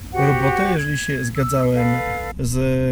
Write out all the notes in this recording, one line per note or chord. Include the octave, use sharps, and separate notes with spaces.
F#4 G4 C5 F#5
G#6
E6
A4 B4 F5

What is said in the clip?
robotę, jeżeli się zgadzałem z